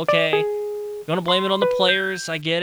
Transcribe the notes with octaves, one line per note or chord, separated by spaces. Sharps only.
D5
G#4
C6
B4
G6